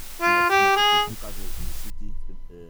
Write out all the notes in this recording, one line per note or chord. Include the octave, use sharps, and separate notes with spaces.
F4
G4
G#4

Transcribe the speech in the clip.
z najlepszych z piłkarzy y, City w tym,